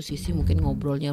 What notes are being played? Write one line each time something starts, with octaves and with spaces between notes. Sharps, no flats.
F#2
F#2
F2
G#2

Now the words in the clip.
sisi mungkin ngobrolnya